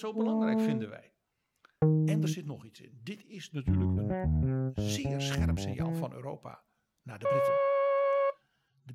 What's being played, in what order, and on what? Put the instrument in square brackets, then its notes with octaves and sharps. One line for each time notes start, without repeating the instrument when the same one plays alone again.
[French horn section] A3
[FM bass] D#3
[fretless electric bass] F#2
G#2
F#3
D#2
C3
G#2
C#3
E2
G2
E3
[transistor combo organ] C#5